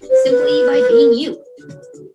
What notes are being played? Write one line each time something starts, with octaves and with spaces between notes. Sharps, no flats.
C5
B4
A#4